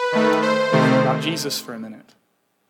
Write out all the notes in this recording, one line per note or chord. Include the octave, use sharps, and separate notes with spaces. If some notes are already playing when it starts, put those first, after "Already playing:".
Already playing: B4
D#3 A3
C5
C3 D#3 A3